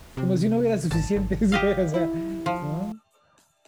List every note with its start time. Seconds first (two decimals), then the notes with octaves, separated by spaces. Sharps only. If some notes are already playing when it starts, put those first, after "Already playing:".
0.17 C3
0.91 G#1 A5
1.16 G#1
1.52 G4 D#5 F5
1.94 E4
2.46 F3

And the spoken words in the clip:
como si no hubiera suficientes, güey, o sea, ¿no?